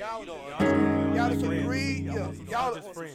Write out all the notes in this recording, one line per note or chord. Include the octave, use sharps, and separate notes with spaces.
F#2 D#3 G#3 C#4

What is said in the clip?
y'all you don't y'all just- understand. y'all Y'all just just friends. agreed. Y'all Yeah, want some- y'all, want some friends.